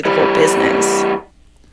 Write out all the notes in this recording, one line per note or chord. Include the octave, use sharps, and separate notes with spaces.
E3 G3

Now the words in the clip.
the whole business.